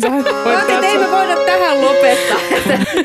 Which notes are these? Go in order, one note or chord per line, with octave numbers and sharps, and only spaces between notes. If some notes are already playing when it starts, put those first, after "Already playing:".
G#3 C#4
C#5
F3 C5
G3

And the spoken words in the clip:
sä voit että ei katsoa. me voida tähän lopettaa.